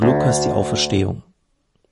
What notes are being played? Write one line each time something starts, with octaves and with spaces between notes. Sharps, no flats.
D2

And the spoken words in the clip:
Lukas die Auferstehung.